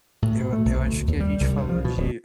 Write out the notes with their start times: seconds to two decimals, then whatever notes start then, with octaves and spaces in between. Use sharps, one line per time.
0.22 A2
0.39 B2
0.53 A3
0.65 B1
0.87 D2
1.07 D#2
1.20 G3
1.40 C2
1.57 G2
1.70 F3
1.85 B2
1.97 D1